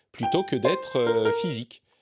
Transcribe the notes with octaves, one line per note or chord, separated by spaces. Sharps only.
G5
C5
A#4
A#4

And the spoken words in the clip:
plutôt que d'être euh, physique.